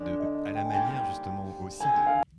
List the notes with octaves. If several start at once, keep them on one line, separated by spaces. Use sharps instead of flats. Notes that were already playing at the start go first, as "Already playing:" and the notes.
Already playing: D3 G#3 D4 D5
D#5
G5
G#5
G#2 G3 A#3 F4 G5
D3 G#3 C4 F4 G#5
F5